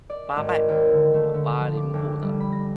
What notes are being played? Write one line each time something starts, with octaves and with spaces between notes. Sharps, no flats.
D5
G#1
D#2
D3
A3
D3
F3
D6
F1
G3
B5
A#6